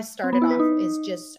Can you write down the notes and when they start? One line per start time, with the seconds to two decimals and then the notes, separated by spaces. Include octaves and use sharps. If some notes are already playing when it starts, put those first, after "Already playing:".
0.24 C4
0.33 B3
0.42 E4
0.50 B4
0.59 D#4